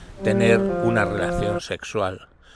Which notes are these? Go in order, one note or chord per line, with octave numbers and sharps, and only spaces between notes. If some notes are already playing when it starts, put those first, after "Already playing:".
G3
F3
F3